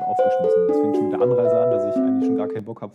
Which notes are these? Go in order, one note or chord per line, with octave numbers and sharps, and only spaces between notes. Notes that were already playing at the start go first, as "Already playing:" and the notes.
Already playing: F#5
C5
A4
D4
F#4
B4
E5
F#4
C4
A4